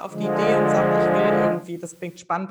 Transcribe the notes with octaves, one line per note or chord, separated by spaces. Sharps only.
D3 F3 G#3